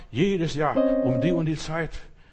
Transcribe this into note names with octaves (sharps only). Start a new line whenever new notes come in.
C4 C#4 C5 C#5 D#5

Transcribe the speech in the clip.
Jedes Jahr um die und die Zeit.